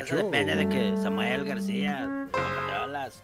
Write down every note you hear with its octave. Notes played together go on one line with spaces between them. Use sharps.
G3 A3
C#4
F#1 G#4 C5 E6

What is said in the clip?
eso depende o- de que Samuel García bombardeó las